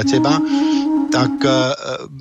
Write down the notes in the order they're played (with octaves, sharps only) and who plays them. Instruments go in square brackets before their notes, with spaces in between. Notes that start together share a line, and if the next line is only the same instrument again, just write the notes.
[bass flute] C#4
D#4
C#4
D#4
C#4
D#4
C#4
D#4
C#4
D#4
C#4
C#4
D#4